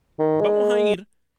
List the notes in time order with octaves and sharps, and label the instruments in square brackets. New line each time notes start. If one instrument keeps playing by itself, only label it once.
[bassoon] D#3
G#3